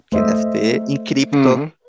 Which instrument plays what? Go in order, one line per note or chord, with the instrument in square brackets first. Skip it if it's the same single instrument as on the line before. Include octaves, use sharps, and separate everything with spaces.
[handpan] A3 C5 D#5 E5